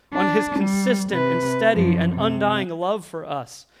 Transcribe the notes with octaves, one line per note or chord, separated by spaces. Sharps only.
D4
G3
C3 B4
F#2 F3
C3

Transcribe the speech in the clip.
on His consistent and steady and undying love for us,